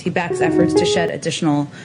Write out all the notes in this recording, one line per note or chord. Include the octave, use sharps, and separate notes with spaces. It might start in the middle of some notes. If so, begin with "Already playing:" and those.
F#4
F#4
D#4
F#4
G#4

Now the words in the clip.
He backs efforts to shed additional